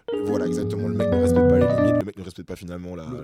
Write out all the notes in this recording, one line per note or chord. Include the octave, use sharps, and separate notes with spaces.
A#4
D4 G#4
B3
F3
G#2
A#3
F#3 D5
F2 B3 B4
F3
B3 B4
D3
A#2 D5
D#5
B3 D4 D5